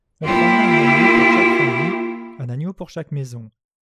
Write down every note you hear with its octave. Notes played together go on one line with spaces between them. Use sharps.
A#3 E4 F4 G4